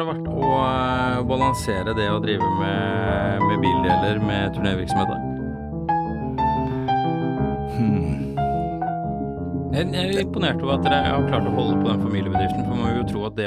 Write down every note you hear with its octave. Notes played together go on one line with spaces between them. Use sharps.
E3
A1
A2 A5
A1
A1
A1
A2
A1
A1 B5
A1
A1
A1
E3
A2
E3 A#5
E3
A2
A2
A1
A2
E3 B5
C3
A#5
C2
C2 G#5
C2
C2
E3
C2
C2
C2 G5
G#5
C2 G5
C3
D2
D2
E3
E3 G#5
D2
C3
D2 A5
C3
C3
C3 G5
E3
C3
C#2
C#2
C#2
C#3
C#2
C#3
C#2 F5
E3
E3
F#5
E3 F5
C#2
C#3
F2
C#3
F#1
C#3
C#3
F2
E3
E3
F2
F2 G5
F#1
C#3
G2
D3
G2
G2
G2
G2
G#1 F#5
G2
G2
G#1 G5
G#1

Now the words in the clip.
det vært å eh, balansere det å drive med, med bildeler med turnévirksomhet? Hmm. Jeg er imponert over at dere har klart å holde på den familiebedriften, for man må jo tro at det